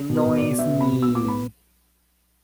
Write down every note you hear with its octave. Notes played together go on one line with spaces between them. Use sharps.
B2
B4
B2
D5
B2
B3 E5
B2
B5
B2
E6
B3
D6
B3 B5